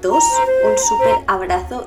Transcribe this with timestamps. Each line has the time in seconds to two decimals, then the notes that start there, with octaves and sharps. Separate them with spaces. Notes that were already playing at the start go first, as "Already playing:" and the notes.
0.11 A#5
0.29 C5
0.46 C5
0.64 A#5
0.81 A#5
0.99 C5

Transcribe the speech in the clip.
dos un súper abrazo